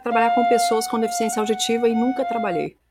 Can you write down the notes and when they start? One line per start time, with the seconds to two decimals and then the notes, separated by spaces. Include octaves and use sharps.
0.11 F5
0.72 F#5
1.02 F5
1.32 F#5
1.93 F#5
2.22 F5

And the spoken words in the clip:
trabalhar com pessoas com deficiência auditiva e nunca trabalhei.